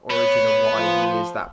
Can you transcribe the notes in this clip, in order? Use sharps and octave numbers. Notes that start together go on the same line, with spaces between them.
B3 C#5
F3